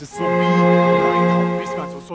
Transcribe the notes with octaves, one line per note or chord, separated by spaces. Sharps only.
F3 A#3 G#4 C5